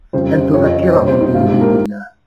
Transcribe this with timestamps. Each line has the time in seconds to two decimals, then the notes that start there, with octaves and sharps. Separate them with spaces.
0.13 F2 C#3 G3 C5
0.34 C5
0.53 F2 C#3 F3 C#5
0.64 D#5
0.74 C#5
0.94 A#1 A#2 G3 C5
1.07 C5
1.21 D#4
1.34 A#1 G#2 F3 F4
1.48 G4
1.61 A#4